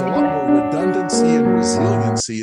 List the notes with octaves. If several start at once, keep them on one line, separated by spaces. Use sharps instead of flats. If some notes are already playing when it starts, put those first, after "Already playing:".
Already playing: F#3
D4
D4
F#4
A#3
F#3
A2